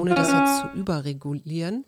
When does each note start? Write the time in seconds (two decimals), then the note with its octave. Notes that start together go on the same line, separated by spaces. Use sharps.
0.11 F4
0.16 C#4
0.22 E3
0.28 C#4